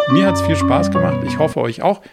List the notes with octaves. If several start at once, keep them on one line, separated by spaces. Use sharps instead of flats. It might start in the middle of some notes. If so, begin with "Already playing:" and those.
Already playing: D5
C#4
F#2
F#2
C#4
G3
B2 C#5
B3
B3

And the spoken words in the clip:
Mir hat es viel Spaß gemacht. Ich hoffe euch auch.